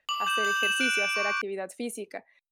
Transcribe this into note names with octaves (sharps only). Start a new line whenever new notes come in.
D6 F#7
G6 E7
G6 F#7
G6 E7
F#6 D7
F#6
C#6